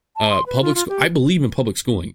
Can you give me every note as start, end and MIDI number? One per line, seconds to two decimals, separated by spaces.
0.16 0.28 81
0.30 0.43 84
0.46 0.61 71
0.61 0.73 65
0.75 0.83 65
0.89 1.03 67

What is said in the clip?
Uh, public school, I believe in public schooling.